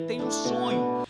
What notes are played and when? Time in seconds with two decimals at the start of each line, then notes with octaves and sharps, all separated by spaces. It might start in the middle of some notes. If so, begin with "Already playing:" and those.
Already playing: E3
0.19 A3 D4
0.45 B2 F#4
0.71 B3 D4